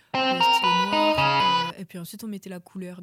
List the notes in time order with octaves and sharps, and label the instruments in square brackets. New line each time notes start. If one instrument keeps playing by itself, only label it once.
[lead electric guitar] C4
A#4
B4
D#4
C#3
B4